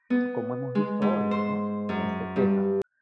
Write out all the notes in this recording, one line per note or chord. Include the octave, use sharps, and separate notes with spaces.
B3
G#3
G#2
C5
F#2
G2